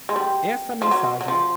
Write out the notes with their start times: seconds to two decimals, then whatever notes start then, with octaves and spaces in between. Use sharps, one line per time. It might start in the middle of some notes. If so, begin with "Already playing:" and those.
0.09 G#3
0.16 G3
0.82 F3
0.91 F#3
1.21 F#3
1.28 F3